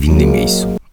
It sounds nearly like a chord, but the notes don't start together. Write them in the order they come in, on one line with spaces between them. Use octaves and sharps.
F#3 G#3 A#3